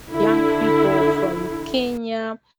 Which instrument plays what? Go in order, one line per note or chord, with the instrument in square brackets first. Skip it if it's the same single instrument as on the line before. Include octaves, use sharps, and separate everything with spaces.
[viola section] D3 E4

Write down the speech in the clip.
young people from Kenya,